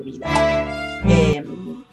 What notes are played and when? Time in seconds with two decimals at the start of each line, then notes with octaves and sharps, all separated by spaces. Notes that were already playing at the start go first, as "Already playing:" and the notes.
0.25 D2 D3 E4 E5
0.68 F5
1.01 A#1 G3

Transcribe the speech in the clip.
vida. Eh,